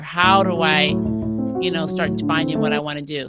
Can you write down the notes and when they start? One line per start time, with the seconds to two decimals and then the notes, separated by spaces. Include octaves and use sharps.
0.23 A2
0.39 F#3
0.56 F#3
0.72 F#3
0.89 A2
1.05 A2
1.22 A2
1.38 C4
1.55 F#4
1.72 F#3
1.88 F#3
2.05 A2
2.22 D3
2.37 C4
2.55 A3